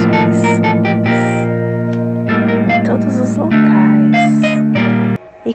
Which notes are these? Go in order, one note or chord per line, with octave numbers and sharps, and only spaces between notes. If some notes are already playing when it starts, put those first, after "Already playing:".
Already playing: A2 F3 A#3
A4
A#4
A4
G4
A#2 F3 A#3 G4
A2 G3 A#3 A4
A#4
F5
D3 A3
F5
D#5
A#2 G3 A#3 D5